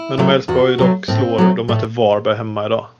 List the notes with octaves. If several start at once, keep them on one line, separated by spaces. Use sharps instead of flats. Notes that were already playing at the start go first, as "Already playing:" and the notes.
Already playing: E4
C3 F#3 A3
E2 F#4
C3 F#3 A3
A2 C4
F#3 A3
A2 A3